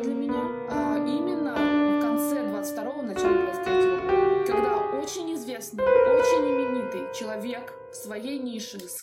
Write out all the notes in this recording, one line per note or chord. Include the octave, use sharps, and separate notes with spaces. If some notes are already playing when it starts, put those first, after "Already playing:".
Already playing: A#3
B3
D4
D4
F#4
F4
F#4
F#4
G4
G#4
C5
B4
A#4
B4
B4